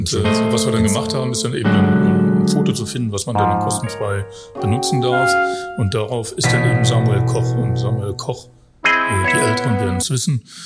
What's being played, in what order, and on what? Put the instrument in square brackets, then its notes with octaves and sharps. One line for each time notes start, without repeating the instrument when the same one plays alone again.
[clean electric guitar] A3 C5 D#5
D3 F#3 G#3 F#4
[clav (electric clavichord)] G#2 F3
A#4 C#5
[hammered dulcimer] C#3 F#4 G5
[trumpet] F5
[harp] A1 B2 B6
[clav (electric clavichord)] C4 G#4 D#5 [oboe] E4
[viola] B3 [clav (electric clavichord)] C#5 E5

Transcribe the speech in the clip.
Und äh, was wir dann gemacht haben, ist dann eben ein, ein Foto zu finden, was man dann, kostenfrei benutzen darf. Und darauf ist dann eben Samuel Koch. Und Samuel Koch, äh, die Älteren werden es wissen,